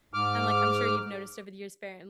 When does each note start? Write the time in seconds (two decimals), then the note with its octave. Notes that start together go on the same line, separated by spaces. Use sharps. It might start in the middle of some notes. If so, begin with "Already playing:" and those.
0.14 G#2 D6 F6